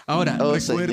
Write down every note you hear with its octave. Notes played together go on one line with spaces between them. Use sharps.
D3 F3 A#3 C#4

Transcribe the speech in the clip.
Ahora, Oh, recuerde,